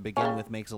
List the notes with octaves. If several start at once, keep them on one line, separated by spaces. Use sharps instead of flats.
C#3 G3 C#4